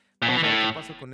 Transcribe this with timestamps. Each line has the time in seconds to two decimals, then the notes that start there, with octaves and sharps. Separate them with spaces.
0.22 A#2
0.29 B2
0.36 E3
0.43 A2